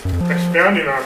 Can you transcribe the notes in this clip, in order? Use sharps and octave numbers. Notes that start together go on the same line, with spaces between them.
F#2
F2
F3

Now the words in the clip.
expounding on